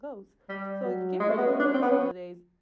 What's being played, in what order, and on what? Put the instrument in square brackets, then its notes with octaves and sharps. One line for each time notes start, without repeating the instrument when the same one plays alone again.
[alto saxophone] G3
F#3
G#3
A3
B3
C#4
D4
C#4
C4
B3
C#4